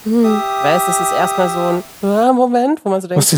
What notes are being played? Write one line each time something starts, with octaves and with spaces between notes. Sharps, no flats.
G4 E5 D#6